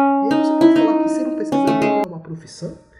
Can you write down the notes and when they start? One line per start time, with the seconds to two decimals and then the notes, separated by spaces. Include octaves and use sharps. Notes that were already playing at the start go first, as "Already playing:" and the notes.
Already playing: C#4
0.31 D#4
0.61 E4
0.76 D#4
1.52 C#4
1.67 A3
1.82 G#3